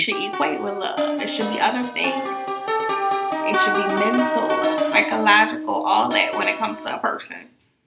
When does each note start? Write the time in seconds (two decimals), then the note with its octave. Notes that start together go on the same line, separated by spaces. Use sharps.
0.11 G4
0.33 F#4
0.97 D4
1.18 C4
1.40 A#3
1.61 A#3
1.83 A#3
2.04 C4
2.25 G4
2.47 G4
2.68 A4
2.80 A4
2.89 G4
3.11 G4
3.32 D#4
3.54 F#4
3.74 G4
3.89 D#4
3.97 F#4
4.13 F#4
4.18 D#4
4.50 F#4
4.63 D#4
4.78 D4
4.92 D#4
6.11 D#4
6.33 F#4
6.42 D#4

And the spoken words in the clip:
should equate with love. It should be other things. It should be mental, psychological, all that when it comes to a person.